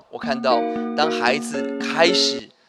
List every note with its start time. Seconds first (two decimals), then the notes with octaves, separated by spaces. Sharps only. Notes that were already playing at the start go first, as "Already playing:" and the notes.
0.23 A#3
0.50 D#4 F#4 A#4 F5
0.76 A#3
1.02 D#4 F#4 A#4 F5
1.28 A#3
1.54 C#4 G#4 C#5
1.80 A#3
2.06 C#4 G#4 C#5